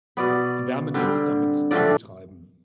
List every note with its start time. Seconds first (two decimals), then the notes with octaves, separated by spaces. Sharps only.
0.17 B2 B3 D5
0.94 D3 G3 C4
1.71 D3 F3 A3 C4 D5